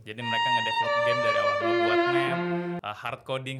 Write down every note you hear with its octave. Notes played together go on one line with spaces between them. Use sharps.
A#5
D5
F4
F3